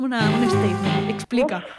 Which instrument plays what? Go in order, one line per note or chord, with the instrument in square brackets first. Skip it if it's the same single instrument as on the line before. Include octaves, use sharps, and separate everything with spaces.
[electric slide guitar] D#3 G#3 [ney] G4
[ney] F#4
[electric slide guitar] G#2 [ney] G4
[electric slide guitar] D#3 G#3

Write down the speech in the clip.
una, un statement, explica